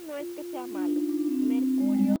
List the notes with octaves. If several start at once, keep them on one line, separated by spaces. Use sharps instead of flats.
F4
D4
D#4
D4
C4
G#3
G3